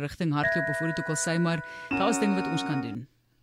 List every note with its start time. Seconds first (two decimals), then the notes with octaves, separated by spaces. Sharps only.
0.44 B4 E5 G#6 A#6
1.91 C#4 F#4 A#4 D#6 E7